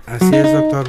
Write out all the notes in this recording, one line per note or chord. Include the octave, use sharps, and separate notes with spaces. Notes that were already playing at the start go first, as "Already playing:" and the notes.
F#3
D#4
D#4